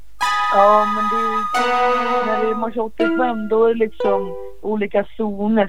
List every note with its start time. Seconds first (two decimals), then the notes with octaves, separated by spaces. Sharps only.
0.21 G#5 B5 D#6 A6
1.54 A#3 B3 F#5
3.00 E4 F6
4.00 G4 B4